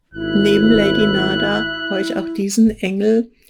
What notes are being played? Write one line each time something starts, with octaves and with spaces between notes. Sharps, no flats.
G#1 E4 F#6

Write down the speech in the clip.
neben Lady Nada euch auch diesen Engel